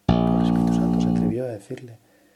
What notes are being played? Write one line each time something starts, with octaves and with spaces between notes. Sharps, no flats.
A#1